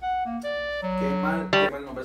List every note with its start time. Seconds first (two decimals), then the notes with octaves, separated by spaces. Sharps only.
0.02 F#5
0.26 A#3
0.44 D5
0.82 F#3
1.53 G3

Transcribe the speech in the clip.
Qué mal, qué mal nombre.